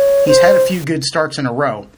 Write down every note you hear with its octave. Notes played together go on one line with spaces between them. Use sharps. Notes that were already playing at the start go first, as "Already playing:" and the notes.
Already playing: C#5
C5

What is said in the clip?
He's had a few good starts in a row.